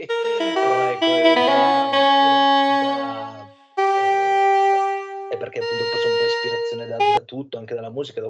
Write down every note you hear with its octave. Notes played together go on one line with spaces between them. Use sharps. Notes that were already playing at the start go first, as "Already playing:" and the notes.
A#4
A#4
E4
G4
E4
E4
B3
C#4
C#4
G4
A#4
G#4